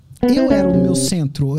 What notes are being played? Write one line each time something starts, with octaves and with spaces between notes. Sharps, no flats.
B3
C4
D2 C#4
C3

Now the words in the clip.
Eu era o meu centro.